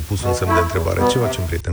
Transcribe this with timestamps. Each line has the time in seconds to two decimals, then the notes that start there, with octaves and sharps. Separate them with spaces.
0.22 B2
0.46 A3 E4
0.72 E2
0.96 B2 G3 B3
1.21 C3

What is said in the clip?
pus un semn de întrebare. Ce facem, prieten,